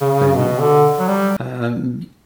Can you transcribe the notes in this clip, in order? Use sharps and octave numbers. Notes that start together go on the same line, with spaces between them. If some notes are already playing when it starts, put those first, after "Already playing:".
Already playing: C#3
B2
D3
F#3
G3